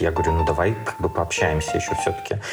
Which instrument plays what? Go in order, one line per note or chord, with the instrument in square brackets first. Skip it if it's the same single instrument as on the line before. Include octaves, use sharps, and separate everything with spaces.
[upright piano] A5
A#5
A5
A#4
F5
A5
G5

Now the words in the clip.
Я говорю, ну давай как бы пообщаемся еще все-таки.